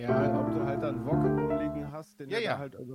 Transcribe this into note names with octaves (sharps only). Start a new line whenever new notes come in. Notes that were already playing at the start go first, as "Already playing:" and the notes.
C2 A#2 A3 G4
F4
D4
E4
F4
E4
D2 D3 A3 F4
G4
A#4
E5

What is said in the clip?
Ja, ob du halt dann Wok rumliegen hast, den Ja, du ja, da halt über